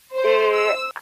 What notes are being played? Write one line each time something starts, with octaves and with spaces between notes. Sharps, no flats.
C5
E6